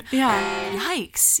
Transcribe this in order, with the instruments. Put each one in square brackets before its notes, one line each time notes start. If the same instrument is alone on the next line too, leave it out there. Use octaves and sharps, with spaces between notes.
[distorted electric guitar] D#2 G#2 [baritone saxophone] F3 [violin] F#4 [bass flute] G4